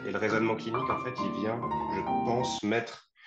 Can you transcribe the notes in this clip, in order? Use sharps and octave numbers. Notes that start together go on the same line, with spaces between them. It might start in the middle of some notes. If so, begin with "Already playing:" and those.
Already playing: C3 F6
E3 A#3 D4 E6
C3 D6
C6
D6
G3 A#3 D4 C6
D2 C6
A#5
A5
A#5
C3 G3 A#3 G5
A#5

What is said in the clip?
Et le raisonnement clinique, en fait, il vient, je pense, mettre